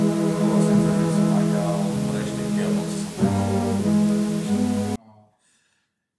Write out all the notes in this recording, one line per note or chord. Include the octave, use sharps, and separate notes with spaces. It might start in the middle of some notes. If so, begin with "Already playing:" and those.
Already playing: E3 G#3
D#2 C#3
E2 C#3 E3 G#3
G2 G3 A#3
E3 G#3
G2 G#3 B3